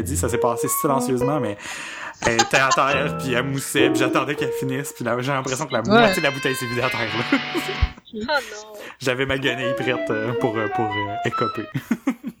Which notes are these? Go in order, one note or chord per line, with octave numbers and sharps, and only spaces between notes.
F2
A#4
C#6
B3
B4
E1 C5 E6 E7
D#4 E4 F#4 G#4
A#4
C5
G#3
B2 D3
C#5
G5
E5
B4
A#4
E5
G4
F#4
B5
F5
E6
D#5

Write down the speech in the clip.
dit. Ça s'est passé silencieusement, mais elle était à terre, puis elle moussait, puis j'attendais qu'elle finisse, puis là, j'ai l'impression que la Ouais. moitié de la bouteille s'est vidée à terre. Là. Oh non. J'avais ma guenille prête euh, pour euh, pour euh, écoper.